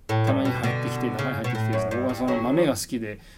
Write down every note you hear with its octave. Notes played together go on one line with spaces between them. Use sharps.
A2
G2
B2
B2 D3
C#3
B2
A2
F#2
G2
G2
D3 F#3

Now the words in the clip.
たまに入ってきて中に入ってきてですね僕はその豆が好きで、